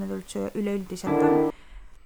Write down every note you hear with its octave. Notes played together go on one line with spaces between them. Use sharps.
D3 D#3 D4 E4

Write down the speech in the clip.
need üldse üleüldiselt on.